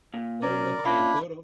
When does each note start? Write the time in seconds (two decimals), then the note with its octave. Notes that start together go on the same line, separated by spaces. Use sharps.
0.14 A#2
0.42 F#3 C#4 A#4 D5
0.85 A#3 C#4 D4 E4 F4 B5